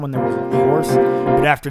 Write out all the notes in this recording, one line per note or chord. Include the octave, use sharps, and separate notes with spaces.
C3 G3 A#3 F4
C3 G3 A#3 F4
C3 G3 A#3 F4
C3 G3 A#3 F4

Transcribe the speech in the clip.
when there was a horse. But after